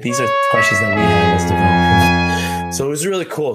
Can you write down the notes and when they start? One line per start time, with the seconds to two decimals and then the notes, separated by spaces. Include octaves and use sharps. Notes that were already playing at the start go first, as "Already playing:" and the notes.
0.10 C#5
0.56 E5
0.96 F2 G#4
1.51 G#5